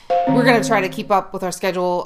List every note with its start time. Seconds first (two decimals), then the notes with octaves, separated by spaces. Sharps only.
0.10 C5 F5
0.27 D#3 C4